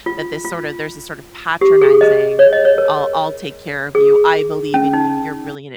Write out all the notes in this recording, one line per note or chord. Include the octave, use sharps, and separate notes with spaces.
F4
F4
G4
G#4
D#5
C#5
D#5
C#5
A#4
G#4
C#4
D#4